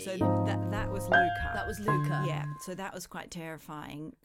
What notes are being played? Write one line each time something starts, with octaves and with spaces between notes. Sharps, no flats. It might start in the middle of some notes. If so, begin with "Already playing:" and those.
G#2 F3 C4 D#4
F5 G6 G#6
D3 C6 G#6